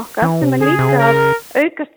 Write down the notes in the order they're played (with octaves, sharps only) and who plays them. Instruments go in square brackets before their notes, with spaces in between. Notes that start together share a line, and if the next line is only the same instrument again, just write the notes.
[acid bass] E3
C3
[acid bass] D3 [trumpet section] G#4
[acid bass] C#3
C3
C#3
[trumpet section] A#4